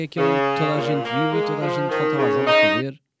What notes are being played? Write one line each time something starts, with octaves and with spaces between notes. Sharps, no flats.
C#3
A#2
A#3
G#3
F3
D#3
C#3
D#4